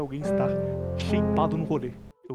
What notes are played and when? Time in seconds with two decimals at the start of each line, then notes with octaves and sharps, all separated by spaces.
0.23 F2 C3 G3
1.07 G#3